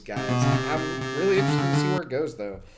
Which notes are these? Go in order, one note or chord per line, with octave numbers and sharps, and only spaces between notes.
C3
B2
C#3
C3
C3
C3
C#3
D3
C#3
D3